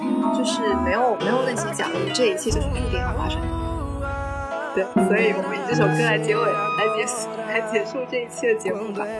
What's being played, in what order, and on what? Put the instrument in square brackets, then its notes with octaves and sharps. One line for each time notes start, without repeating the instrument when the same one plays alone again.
[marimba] G#3 A3 B3 C4 D4 F4
E5 A5 A#5 C#6 D#6 E6
D#2 B3 D#6
[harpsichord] D#3 E3 G3 B3 C4
C#2
F#5
F2 C3 G3
F5 B5
C#5
[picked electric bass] G1 C2 F2
[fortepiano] F#3 G3 F5
[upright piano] D#3 [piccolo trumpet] G#5
[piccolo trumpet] D#6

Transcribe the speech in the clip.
就是没有没有那些假如，这一切就是注定要发生的。对，所以我们以这首歌来结尾，来结束来结束这一期的节目吧。